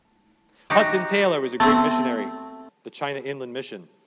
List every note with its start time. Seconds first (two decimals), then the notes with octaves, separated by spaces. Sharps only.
0.70 D#4 F#4 G4
1.60 A3 B3 C4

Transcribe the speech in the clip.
Hudson Taylor was a great missionary, the China Inland Mission